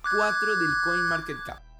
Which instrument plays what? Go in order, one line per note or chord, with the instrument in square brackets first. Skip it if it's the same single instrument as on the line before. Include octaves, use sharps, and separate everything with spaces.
[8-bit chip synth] D6 F#6 G#6